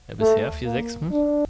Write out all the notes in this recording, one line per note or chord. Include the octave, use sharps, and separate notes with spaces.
A3
A#3
D4